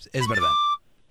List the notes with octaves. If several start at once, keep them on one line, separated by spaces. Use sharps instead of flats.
B5
C#6
A6
D6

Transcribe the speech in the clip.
Es verdad.